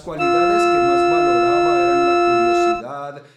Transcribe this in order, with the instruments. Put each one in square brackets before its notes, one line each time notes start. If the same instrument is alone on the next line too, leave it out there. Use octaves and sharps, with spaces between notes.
[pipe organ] F4 E6